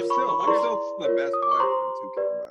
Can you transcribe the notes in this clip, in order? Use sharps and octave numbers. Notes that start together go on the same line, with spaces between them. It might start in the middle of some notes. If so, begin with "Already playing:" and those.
Already playing: F4 A#4 C#5
B5 C#6
B5 C#6
C#6
E4 G#4 B4 D5 A#5 C6
F4 A#4 C#5
D#6
D6
C#6
G4 C5 A#5 C6
G4 B4 D5